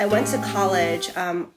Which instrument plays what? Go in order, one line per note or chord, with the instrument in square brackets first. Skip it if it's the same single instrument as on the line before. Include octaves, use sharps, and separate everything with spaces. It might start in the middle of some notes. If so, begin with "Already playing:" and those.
[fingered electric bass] A2 [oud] G#3 C#4 [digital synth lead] G4